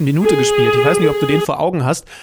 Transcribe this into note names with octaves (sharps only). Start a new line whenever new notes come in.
G#4
G#4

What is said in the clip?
Minute gespielt. Ich weiß nicht, ob du den vor Augen hast.